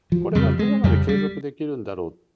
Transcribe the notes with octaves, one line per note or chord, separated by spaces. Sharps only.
F3
F2 C#3 G3
G#3
F2 C#3 G3
G3